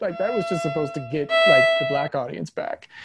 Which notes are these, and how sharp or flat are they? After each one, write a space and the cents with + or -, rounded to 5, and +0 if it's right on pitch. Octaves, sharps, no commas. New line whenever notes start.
E5 +35
E5 -5